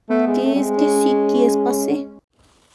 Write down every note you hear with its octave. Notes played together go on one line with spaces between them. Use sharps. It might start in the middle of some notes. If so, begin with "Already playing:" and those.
A3 B3
G#3
A3 C4
G3
G#3
C#4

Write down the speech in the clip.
Qu'est-ce que c'est qui est passé?